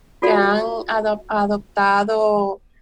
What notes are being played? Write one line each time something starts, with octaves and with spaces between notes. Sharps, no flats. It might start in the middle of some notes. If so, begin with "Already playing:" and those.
F4 F#4 A4 D5 F5